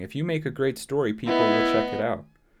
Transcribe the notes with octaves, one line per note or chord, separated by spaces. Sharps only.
B3 E4 D#5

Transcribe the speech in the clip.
If you make a great story, people will check it out,